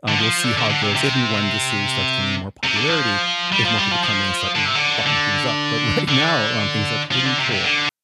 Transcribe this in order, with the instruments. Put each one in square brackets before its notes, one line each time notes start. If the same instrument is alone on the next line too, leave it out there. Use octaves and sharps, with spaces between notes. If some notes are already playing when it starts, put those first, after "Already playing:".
[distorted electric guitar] D3
F3
D3
D3
D3
C3
C3
C3
D3
F3
G3
F3
G3
F3
F3
D3
C3
D3
D3
D3
F3
D3
C3
C3
D3